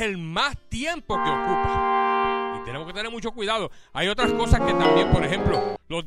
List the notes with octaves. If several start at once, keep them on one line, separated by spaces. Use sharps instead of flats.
A#3 G4 C6
D#3 A#3 G#4
F3 C#4
D#4 F#4 A#4 E5
E2
G#2 G3 G#4 G5
F#5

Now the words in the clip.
el más tiempo que ocupa. Y tenemos que tener mucho cuidado. Hay otras cosas que también, por ejemplo, los